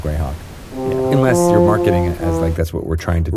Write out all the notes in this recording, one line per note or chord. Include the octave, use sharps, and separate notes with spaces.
C3
F3
F3
E3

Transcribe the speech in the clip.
Greyhawk, yeah. Unless you're marketing it as like that's what we're trying to do.